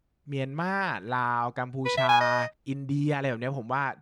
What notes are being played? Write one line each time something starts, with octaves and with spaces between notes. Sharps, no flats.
B4
E5
G#5
D#5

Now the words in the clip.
เมียนมาลาว กัมพูชาอินเดียอะไรแบบนี้ผมว่า